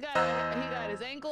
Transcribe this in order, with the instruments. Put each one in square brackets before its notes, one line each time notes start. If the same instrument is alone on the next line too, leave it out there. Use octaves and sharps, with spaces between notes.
[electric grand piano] E2 C5 D#5 A#5 E6 F#6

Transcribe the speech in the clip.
got a he got his ankle